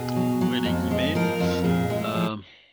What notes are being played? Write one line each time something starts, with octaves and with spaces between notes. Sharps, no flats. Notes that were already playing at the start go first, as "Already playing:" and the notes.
Already playing: B2 G#4
F#3
F#3
F2
G#3
F3 A#4
F2
A#2 G#4
G#3
F3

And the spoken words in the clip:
ouvrez les guillemets, euh,